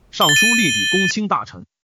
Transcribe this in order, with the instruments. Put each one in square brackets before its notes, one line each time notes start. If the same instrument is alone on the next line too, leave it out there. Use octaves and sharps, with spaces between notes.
[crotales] G7
A6
D#7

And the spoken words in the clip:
尚书立抵公卿大臣，